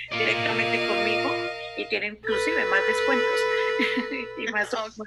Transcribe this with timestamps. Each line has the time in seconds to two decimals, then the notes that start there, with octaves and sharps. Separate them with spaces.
0.12 F4 A#4 D5 D#5 F5
2.25 A4 B4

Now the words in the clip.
directamente conmigo, y tiene inclusive más descuentos. y más,